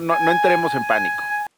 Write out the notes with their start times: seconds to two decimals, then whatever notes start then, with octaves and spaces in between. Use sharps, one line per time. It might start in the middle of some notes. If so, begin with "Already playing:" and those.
0.11 G#5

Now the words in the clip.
no, no entremos en pánico.